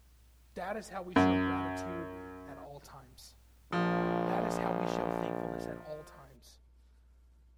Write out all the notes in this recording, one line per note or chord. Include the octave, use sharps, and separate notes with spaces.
F#2
A#1 F3